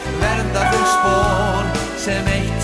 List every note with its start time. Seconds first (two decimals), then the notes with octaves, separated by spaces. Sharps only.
0.62 F#5 G5 C#6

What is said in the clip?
Verda til spår Sem eitt